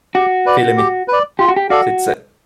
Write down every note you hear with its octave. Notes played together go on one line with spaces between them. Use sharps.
F#4 G4
B4 D5
G4
B4 D5
F4 G4
F#4
G4
F#4 A4 D5 F5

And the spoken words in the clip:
filmi. Sitten se